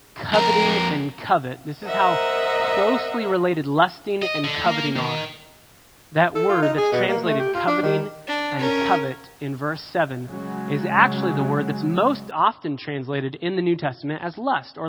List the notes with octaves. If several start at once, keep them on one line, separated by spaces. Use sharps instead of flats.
F2 A#4
A#4 C5 D#5 E5 F#5 A#5
D#5
D3
A#3 A#4
D#3
A4
F4
D#4
G#4
B2
A#3
A3
G4
F4
D4
D#3
D4
C#4 A#4
C#3 F#3 G#3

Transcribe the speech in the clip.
coveting and covet, this is how closely related lusting and coveting are. That word that's translated coveting and covet in verse 7 is actually the word that's most often translated in the New Testament as lust or